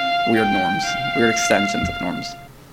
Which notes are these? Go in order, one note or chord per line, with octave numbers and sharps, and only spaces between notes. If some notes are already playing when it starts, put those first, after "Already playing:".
Already playing: F5
G5
F5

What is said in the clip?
weird norms, weird extensions of norms.